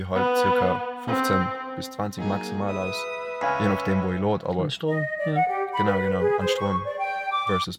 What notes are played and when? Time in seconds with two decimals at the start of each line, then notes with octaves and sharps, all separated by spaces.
0.15 B3
1.08 C4
2.18 F#3 A#3 D#4 G#4
2.69 B4 E5 D#6
3.41 C#2 C#4 F5 G#5 B5
4.87 D#5
5.18 D5
5.36 F#5
5.48 G4
5.72 B5
5.86 B4
6.22 G#4
6.40 C5
6.58 C#6
6.85 D5
6.99 G5
7.32 D6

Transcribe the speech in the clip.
ich halt circa 15 bis 20 maximal aus. Je nachdem, wo ich lade. Aber Und Strom, ja. genau, genau, an Strom versus